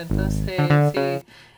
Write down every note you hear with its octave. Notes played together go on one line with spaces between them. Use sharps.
G#1
D3
D3
C#3